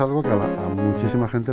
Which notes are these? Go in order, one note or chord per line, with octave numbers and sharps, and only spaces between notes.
G#3 B3 D#4
F3 C#4
G#3
G#3 C#4
G#2
B3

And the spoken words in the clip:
algo que a, la- a muchísima gente